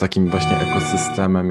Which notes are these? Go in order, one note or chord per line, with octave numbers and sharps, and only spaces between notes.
F2 A#2 D#3 F#4 F#5 D6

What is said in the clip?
takim właśnie ekosystemem